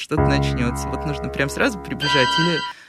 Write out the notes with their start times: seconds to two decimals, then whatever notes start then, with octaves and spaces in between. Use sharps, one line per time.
0.18 C#2
2.02 B5 F6 G6